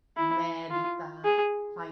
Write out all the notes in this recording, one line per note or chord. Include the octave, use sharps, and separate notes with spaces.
E4
F4
G#4